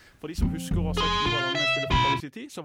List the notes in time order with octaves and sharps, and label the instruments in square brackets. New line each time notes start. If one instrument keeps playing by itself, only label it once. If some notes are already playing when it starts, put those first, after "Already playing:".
[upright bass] F3 C4
F1 F2
[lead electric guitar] G#4 C6
[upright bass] C3 [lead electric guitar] F4
[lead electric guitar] E5
[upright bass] C#2 B2 [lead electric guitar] F4 B5